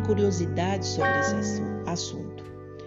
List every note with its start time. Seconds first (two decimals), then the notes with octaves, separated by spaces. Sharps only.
1.00 C#5 G5 C#6 G6 A#6
1.28 G#3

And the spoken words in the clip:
curiosidade sobre esse assunto?